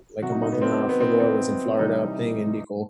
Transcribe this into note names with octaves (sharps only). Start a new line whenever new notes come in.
C3 F#3 F#4
D#4
D#4
B3
C4
B3
C4
C4
C3 E3 G3 D#4